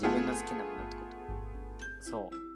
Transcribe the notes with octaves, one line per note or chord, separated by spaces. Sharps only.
A3 B3 F4 G#4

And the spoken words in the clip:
自分の好きなものってこと、そ